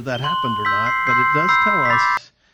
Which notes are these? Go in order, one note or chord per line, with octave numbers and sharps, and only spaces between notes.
G7
C6 F#6 F#7
C6 E6 G6 B6
C7
C6 E6 G6 C7
B5 E6 G6 C7
B6
B5 D6 G6 A6